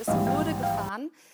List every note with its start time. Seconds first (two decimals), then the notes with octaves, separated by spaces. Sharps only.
0.08 A#1 G#2 E3 G3 D#5 F5
0.27 F5 G5
0.63 F5 G5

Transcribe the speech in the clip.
Es wurde gefahren,